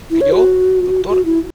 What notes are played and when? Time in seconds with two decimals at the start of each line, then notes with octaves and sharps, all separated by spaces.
0.10 E4
0.21 C#5
0.32 F#4
1.09 F#4
1.25 E4